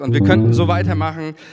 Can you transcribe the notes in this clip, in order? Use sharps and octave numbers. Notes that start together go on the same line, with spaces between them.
A#2
G2
A2
A#2
G2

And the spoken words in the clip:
Und wir könnten so weitermachen